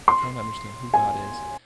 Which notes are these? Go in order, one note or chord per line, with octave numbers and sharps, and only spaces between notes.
C6
G#5